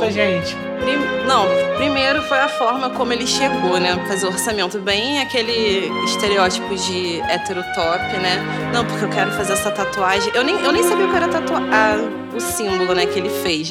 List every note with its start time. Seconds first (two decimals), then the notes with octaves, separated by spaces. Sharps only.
0.12 F3 G#3 C4 C#5
0.77 C5
1.41 C#5
1.74 D#5
2.69 F3 G#3 C4
3.33 G#5
3.98 A#5
4.95 A#5
5.27 F#3 A#3 C#4
5.90 C6
6.56 A#5
7.19 G#5
7.52 F#5
7.84 D#3 G#3 C4
9.12 F5
9.44 D#5
9.76 C5
10.09 A#4
10.41 F#3 C4 F4
11.69 D#4
12.34 F4
12.66 F#4
12.98 F#3 C#4 G#4